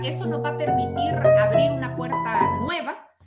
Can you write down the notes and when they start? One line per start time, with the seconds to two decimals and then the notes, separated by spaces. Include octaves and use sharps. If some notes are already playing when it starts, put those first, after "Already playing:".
Already playing: B2
0.24 A#3
0.67 F#1 F#5
0.96 F5
1.11 C3
1.24 D#5
1.54 E2 E5
1.97 E3
2.12 B5
2.34 A#5
2.41 F#1 B5